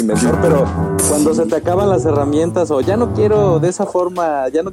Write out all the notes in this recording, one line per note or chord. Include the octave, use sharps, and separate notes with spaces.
E2
G2
E2
E2
G2
A2
B2
B2
A2
A2
G2
A2
D3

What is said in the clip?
inventor pero cuando se te acaban las herramientas o ya no quiero de esa forma ya no